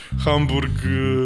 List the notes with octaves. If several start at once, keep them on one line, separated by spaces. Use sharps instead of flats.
C2
E1
D#2
G1
F#2
G2